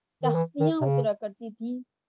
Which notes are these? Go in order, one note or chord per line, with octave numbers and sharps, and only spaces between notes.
D#3
E3
D#3
C3
C#3